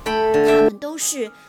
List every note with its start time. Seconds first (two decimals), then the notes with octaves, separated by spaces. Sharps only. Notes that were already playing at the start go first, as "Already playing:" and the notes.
0.06 A3 G5 B5
0.34 D3
0.48 E5 G5